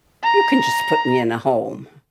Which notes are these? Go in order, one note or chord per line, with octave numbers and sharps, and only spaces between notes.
A#5